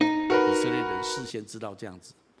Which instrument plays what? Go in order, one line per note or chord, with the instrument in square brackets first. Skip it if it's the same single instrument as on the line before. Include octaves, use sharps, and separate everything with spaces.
[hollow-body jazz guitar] D#4
[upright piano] F#4 A#4 B4